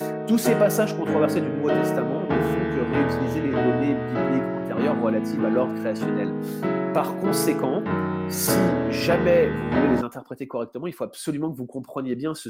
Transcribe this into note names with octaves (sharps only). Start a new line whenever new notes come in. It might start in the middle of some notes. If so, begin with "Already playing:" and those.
Already playing: D#3 A3 D#4 F#4
D#3 G#3 D#4 F#4
G#2 D#3 A3 C#4
D#3 F#3 A3 D#4 F#4
D#2 C#3 E3 A3
E2 B2 A3
B2 A3 D#4 F#4
C#3 F#3 C#4 E4
A2 E3 B3
A2 E3 A3
D#3 G#3 B3
C#3 F#3 C#4 E4
C#3 E3 A3 E4
F#2 D#3 F#3
E2 B2 A3 C#4 E4
D#2 D#3 G#3
E2 C#3 F#3 B3 D#4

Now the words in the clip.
tous ces passages controversés du Nouveau Testament ne font que réutiliser les données bibliques antérieures relatives à l'ordre créationnel. Par conséquent, si jamais vous voulez les interpréter correctement, il faut absolument que vous compreniez bien ce